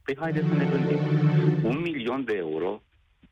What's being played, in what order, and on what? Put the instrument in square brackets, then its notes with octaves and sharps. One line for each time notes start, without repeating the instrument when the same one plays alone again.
[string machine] D3 D#3 F3 D4 F#4 A4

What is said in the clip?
Păi haideți să ne gândim. Un milion de euro